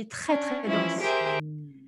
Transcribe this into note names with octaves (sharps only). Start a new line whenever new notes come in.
C#4 D4
E3 F3 C#4 E4
G4 G#4 A#4 C5 E5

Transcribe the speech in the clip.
est très très dense. Mmh.